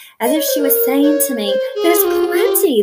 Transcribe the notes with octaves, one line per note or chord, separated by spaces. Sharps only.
D#5
C#5
C5
A#4
C#5
C5
G#4
G4
F4
F4
G4